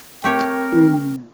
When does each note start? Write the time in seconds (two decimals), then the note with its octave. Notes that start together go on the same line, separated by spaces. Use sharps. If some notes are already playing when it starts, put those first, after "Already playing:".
0.24 A3 C4 G4 A#4 C#5